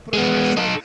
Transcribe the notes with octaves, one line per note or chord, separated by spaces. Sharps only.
G#3 B3
D#4 A4